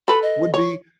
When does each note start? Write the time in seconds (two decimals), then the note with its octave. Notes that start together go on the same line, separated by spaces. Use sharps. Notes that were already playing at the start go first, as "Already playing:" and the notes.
0.08 A4 B4 B5
0.23 D#5
0.54 C#5 C#6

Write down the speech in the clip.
would be